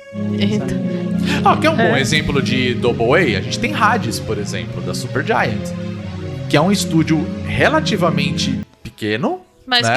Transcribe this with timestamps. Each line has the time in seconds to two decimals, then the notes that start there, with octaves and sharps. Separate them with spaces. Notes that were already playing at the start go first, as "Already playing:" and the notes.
Already playing: C#5
0.11 G#2 F3 G#3
0.43 C3 F#3
0.75 A#2 F3 G#3 C#5
1.07 F2 C#3 F3 G#3 F5
1.39 G#2 D#3 F#3 F5
1.72 A#2 G#3 D#5
2.04 G#2 D#3 F#3 D#5
2.37 G#2 D#3 G#3
2.69 F2 C#3 F#3 G#4
3.01 F#2 C#3 F3 G#3 F#4
3.34 A#2 G#3 C5
3.66 G#2 D#3 F#3 C#5
3.98 F2 C#3 F#3 C5
4.30 A#2 F3 G#3
4.63 C3 F#3 C#5
4.95 A#2 G#3 C#5
5.27 F2 C3 F3 G#3 C5
5.60 G#2 F3 G#3
5.92 F#2 D#3 F#3 C#5
6.25 C3 F#3
6.57 F#2 F3 G#3
6.89 F2 D#3 F#3 C#5
7.21 F#2 D#3 G#3
7.54 F2 D#3 F#3
7.86 G#2 F3 G#3 C5
8.18 F2 D#3 G#3